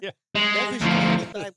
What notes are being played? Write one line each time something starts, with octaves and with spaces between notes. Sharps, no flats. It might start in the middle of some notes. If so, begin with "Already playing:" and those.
G#3
D2 F3